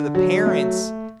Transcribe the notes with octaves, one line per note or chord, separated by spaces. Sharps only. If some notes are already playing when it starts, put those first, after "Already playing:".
Already playing: D3
F#3
A3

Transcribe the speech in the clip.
the parents